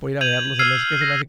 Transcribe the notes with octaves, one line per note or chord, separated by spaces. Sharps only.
G6 G#6 D#7 F7 F#7
E6 F6 G#6 C7 D#7
A#6